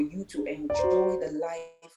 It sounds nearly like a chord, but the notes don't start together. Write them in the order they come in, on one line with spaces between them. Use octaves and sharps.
D5 A#5 C5 F#4